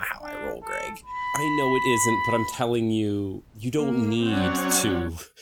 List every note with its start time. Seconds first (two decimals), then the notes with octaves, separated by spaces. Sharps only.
0.20 D4
0.62 A4
1.05 B5
3.76 A#3
4.27 F#3 C4 C#4 C#5 D5 F#5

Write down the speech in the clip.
how I roll, Greg. I know it isn't, but I'm telling you, you don't need to.